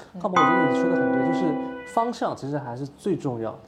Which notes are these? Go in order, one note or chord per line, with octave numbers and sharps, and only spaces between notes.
F#2 E3 C4 B4 G5 C6 D#6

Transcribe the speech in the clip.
靠谱，我觉得你说的很对，就是方向其实还是最重要的。